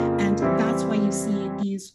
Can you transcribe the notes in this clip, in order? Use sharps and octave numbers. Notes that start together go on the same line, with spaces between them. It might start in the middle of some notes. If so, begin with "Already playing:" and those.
Already playing: F2 C#3 F3 A#3 F4
E3 G3 C4 E4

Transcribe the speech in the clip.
And that's why you see these